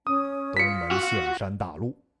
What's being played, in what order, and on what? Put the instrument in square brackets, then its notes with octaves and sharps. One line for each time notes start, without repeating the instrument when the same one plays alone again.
[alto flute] C#4 [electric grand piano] D#6
[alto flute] F4 [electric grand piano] B6 C#7
[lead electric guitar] F#4